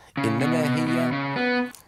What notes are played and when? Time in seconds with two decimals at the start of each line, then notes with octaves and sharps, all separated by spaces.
0.17 C#3
0.41 B2
0.64 B2
0.87 B2
1.12 C#3
1.36 B3